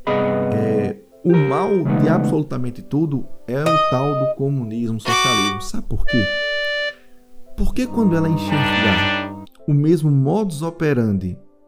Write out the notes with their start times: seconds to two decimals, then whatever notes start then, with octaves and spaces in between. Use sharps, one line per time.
0.07 G2 C3 B3 G#4 D#5 B5
1.30 G4 A#4
1.85 C#3 E3 G#3 A3 B3 D#4
3.66 D#5
5.05 F#4 D6
6.08 D5
7.86 G2 D#4
8.48 A2 G3 D4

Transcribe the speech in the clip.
é, o mal de absolutamente tudo é o tal do comunismo, socialismo. Sabe por quê? Porque quando ela enxergar o mesmo modus operandi